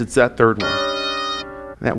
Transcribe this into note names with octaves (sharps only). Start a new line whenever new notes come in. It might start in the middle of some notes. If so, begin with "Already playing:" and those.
G3 C#4 D4 D#5